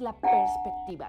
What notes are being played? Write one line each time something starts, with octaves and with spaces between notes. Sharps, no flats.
D4 F#5 A#5